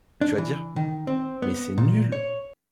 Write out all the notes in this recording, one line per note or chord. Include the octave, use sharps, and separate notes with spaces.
D4
E3
D#3
C4
B3
A#2
C#5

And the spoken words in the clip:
tu vas dire, mais c'est nul.